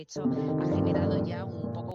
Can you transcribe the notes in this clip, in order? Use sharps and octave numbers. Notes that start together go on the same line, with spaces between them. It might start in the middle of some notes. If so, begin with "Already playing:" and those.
D3
C3
D#3
D3
D#3
F3
G2
F2
G2
A2
A#2
A#2